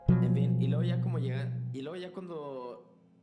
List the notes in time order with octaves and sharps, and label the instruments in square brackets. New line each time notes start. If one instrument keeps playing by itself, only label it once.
[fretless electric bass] B2 F3 F#3